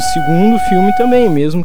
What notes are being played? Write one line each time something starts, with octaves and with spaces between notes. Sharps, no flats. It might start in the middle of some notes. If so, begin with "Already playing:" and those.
Already playing: F#5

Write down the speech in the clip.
segundo filme também, mesmo